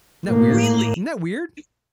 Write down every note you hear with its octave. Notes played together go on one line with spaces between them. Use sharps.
A2 A#3